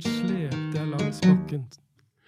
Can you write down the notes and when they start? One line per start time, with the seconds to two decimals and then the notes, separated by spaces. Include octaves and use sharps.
0.05 D#2 A#3
0.28 D#2
0.52 D#3
0.75 D#3
0.99 D#2 G#3
1.22 D#2 F#3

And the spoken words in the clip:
slepte jeg langs bakken.